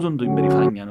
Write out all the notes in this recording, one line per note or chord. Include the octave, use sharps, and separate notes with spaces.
D3 F#3 C#4 F#4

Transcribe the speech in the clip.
τον την περηφάνεια,